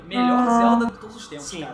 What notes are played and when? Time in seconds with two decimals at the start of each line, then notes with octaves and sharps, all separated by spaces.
0.13 B3
0.46 A#3